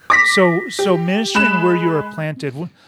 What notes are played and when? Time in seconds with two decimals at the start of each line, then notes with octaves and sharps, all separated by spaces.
0.10 D6 A#6 B6
0.79 G4
1.35 G#3 B5 F#6 E7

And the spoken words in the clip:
So, so ministering where you are planted, one-